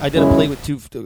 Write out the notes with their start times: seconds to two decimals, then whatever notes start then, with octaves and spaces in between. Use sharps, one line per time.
0.15 F#2 C#3 G#3 C#4 E4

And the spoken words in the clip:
I did a play with two